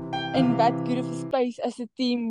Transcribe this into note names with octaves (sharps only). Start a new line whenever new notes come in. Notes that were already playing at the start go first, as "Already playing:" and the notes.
Already playing: C3 E3
G5
C3 E3 F5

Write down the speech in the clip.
in that good of a space as a team.